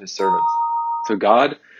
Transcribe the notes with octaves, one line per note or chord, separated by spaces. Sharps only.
A#5 D#6